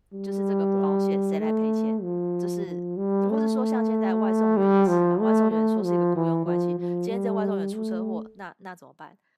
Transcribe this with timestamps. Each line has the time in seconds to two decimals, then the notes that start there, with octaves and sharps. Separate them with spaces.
0.13 G3
1.40 A3
2.03 F3
2.66 F3
2.97 G3
3.30 A3
4.57 G3
4.88 F3
5.20 A3
5.51 A3
5.84 F3
6.16 E3
6.46 F3
6.79 F3
7.10 G3
7.74 A3